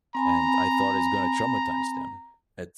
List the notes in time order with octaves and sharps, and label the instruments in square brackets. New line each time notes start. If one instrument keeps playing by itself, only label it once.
[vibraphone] C4 G#5 B5 [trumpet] A#5